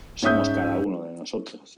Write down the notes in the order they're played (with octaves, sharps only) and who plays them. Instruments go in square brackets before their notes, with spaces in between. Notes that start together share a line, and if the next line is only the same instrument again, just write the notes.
[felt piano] G#2 C#4 E5 D#6 G6